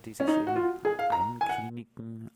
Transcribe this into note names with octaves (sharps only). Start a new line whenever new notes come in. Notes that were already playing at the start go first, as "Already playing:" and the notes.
C#4
D#4
F#4
F4
G#4
F5
A#5
G#5
F#5